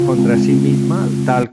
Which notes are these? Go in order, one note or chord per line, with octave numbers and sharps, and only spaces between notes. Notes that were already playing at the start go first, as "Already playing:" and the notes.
Already playing: C#3 F4
G#3 C4
C#3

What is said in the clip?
contra sí misma, tal